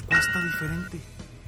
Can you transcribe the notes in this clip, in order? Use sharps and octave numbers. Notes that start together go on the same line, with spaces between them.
F6 F#6 A#6 E7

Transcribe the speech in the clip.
cuesta diferente.